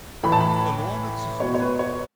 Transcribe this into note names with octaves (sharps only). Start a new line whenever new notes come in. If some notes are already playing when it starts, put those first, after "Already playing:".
A2 E3 B5
A5
B5
B2 C#5
C#5
B4
C#5